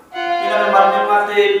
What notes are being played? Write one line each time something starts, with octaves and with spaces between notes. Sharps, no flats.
F4 F#5
F5
C5